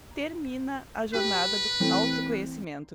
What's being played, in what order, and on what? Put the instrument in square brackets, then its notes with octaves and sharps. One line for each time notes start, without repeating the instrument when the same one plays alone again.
[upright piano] G4 [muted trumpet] B4
[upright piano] E3 A3 C4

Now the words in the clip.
termina a jornada do autoconhecimento,